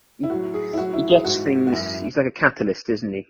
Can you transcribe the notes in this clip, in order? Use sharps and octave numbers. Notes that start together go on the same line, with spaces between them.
E4
A2 F#3 F#4
G#4
E4
A2 F#3 F#4
E4
G#4
G#2 E3 F#4
F#4
F#2 E3 E4